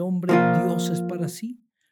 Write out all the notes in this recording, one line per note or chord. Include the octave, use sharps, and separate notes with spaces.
F3 A#3 F4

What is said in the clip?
hombre dioses para sí?